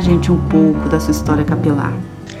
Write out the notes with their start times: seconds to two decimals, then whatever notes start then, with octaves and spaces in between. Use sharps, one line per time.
0.03 D#2 C#3 G#3
0.50 G3
0.74 D2
1.26 B1 G2 C#3 C#4
1.48 A#2 E3 F#3